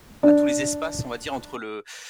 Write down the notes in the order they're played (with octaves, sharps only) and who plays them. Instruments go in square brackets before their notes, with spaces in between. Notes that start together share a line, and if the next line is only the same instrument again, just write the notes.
[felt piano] D4